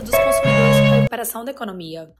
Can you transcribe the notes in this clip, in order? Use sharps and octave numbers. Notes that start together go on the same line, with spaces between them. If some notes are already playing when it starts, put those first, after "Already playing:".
C#5 E5
C#3 G#3 C#5